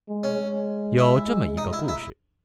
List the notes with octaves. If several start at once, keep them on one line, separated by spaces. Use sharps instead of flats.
G#3
C#4
G#3
E4
D#4
E4
E4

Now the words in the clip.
有这么一个故事：